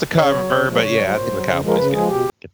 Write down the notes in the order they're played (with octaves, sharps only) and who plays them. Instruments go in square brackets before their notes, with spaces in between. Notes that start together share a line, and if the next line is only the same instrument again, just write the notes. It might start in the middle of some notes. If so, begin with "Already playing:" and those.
[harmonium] C#3 C#5
F#3
C#3
F3 G#3
C5
C#3 C#5
F#3
A#2 C5
F#3
C#3
F3 G#3
A#4
C#3 B4
F3 G#3 G#4
B2 G4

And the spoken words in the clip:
to cover, but yeah, I think the Cowboys get get